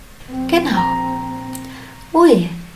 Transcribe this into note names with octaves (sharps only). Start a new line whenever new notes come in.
A#1 C4
A#5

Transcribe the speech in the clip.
Genau. Ui,